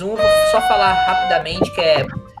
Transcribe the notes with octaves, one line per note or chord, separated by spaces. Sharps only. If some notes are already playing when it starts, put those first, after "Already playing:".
D#5
F#5